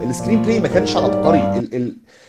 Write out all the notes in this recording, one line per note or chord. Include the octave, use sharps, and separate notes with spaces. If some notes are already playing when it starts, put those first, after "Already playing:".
Already playing: F3
A#2
G3
G#2 A#4
G3 D5
G2 F5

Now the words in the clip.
ال screenplay ما كانش عبقري. ال ال